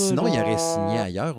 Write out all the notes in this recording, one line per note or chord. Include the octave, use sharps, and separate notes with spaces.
E3